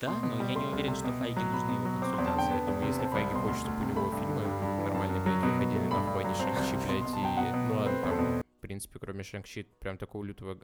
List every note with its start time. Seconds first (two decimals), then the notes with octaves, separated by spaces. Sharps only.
0.07 B2 C6
0.23 B2
0.40 G3
0.55 A3 C6
0.73 C2
0.88 C3
1.04 B2
1.21 B2
1.37 F#3
1.53 B2 B5
1.69 B2
1.85 F#3
2.02 C4 D6
2.14 C6
2.18 E2
2.26 A5
2.34 D3 G5
2.50 B3 A5
2.67 E2
2.82 C3
2.99 C4 A5
3.12 B5
3.15 C2
3.24 B5
3.32 B2 C6
3.47 D2 C6
3.65 D2
3.81 C3
3.96 A3 B5
4.12 G2
4.29 D3
4.45 G2
4.62 G2
4.78 E3
4.94 F#2 A5
5.10 F#2
5.26 F#3
5.43 B2 B5
5.59 B2
5.75 A3
5.91 G2 B5
6.07 G2
6.24 F#3
6.40 C4 A5
6.57 C2
6.73 C3
6.89 B2 C6
7.01 C6
7.05 B2
7.13 A5
7.22 F#3 G5
7.37 B2 F#5
7.53 B2
7.70 A3
7.86 C4 B4
8.03 E2
8.11 A4
8.19 B2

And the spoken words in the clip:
да, но я не уверен, что Файге нужны его консультации. Я думаю, если Файги хочет, чтобы у него фильмы нормальные, блядь, выходили нахуй, а не Шанг-Чи, блядь, и... Ну ладно, там, в принципе, кроме Шанг-Чи, прям такого лютого...